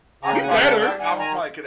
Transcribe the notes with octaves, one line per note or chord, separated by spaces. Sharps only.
C#3 G#5 A#5
G5
F#5 G#5
G3 G5 A5
G5 A5
D#3 F#5 G#5
G#5 A#5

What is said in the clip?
I We probably- better. I, I probably could.